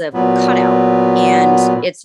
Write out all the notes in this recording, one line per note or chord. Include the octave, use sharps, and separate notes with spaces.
A#2 F#3 B3